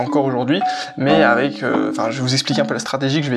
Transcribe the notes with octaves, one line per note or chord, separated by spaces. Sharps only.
C#4 D4
F#5
G#3 D#4 C#5 F5 G5 C#6
C4 D#4
A3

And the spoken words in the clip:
encore aujourd'hui mais avec euh, enfin je vais vous expliquer un peu la stratégie que je vais